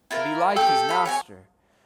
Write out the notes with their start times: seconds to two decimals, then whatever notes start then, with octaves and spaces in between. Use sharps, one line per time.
0.11 E4 F4 A#4
0.57 G4 A4 G5
0.89 F5 B5
1.06 C#5 G5 G#5